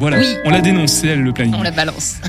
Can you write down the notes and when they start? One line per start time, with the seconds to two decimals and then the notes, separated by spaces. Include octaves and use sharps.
0.12 D4 C5 G#6 B6
0.50 A#1 D#4 F4 F#5